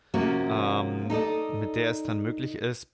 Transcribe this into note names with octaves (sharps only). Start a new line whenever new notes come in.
C3 F3 A#3 C#4 F#4 C#5
D#4 A4 D5 D#5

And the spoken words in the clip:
ähm, mit der es dann möglich ist,